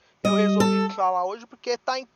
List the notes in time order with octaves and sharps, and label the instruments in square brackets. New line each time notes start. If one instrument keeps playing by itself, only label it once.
[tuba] G3 [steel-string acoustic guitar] D#5
[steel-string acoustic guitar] A4